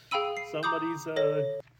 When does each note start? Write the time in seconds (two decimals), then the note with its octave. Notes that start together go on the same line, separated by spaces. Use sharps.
0.11 G#4 F5 G5 B5 E6 D#7
0.37 C7
0.63 A#5 B5 D6 D#6 G6
1.16 A4 C#5 A#6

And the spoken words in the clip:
somebody's uh,